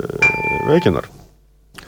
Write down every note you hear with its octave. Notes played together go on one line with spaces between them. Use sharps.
A5 D7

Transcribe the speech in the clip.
veikinnar